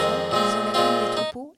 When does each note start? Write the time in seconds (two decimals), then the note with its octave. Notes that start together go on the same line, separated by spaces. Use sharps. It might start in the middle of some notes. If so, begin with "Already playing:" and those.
Already playing: F2 D#3 G#3 C4 A#4
0.31 A#2 G#3 C4
0.74 A#2 G#3 C4 F4
1.17 D#4